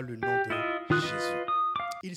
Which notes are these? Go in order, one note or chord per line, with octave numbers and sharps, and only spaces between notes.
G4
E4 F4 D#5 E5
D#3 F4 D#6 F#6
F4 B4 D#5
D#6
F5 D6